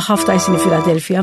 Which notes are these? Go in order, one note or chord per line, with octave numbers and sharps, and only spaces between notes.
E2 E4 D6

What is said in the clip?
haft det i Philadelphia,